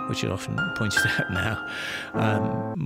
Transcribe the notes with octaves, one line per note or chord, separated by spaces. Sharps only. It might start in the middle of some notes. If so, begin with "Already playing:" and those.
Already playing: C4 D#6
F6
G6
F6
A2 A3 C4